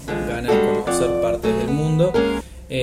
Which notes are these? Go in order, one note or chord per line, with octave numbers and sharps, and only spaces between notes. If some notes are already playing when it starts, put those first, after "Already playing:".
D3 F3 G#3
G3 G#3 B3 D4 F#4 A4
F2 D5 F#5
F#3 A3 G#4
B3
G#3 A#3 C#4 G#4 A#4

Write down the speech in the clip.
ganas conocer partes del mundo.